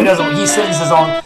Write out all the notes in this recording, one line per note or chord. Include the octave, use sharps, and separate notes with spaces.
D4
F4
E4
E4